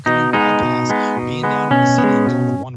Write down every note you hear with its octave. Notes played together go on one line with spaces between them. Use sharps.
B2 D#4
G#3 B3 D#4
B2
G#3 B3
B2
G#3 B3
B2 C#4
B3
G#3
B2